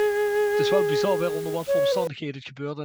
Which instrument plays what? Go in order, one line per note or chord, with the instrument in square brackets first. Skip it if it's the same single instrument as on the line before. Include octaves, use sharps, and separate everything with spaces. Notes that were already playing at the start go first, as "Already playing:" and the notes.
Already playing: [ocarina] G#4
C#5
B4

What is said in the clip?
Het is wel bizar weer onder wat voor omstandigheden het gebeurde.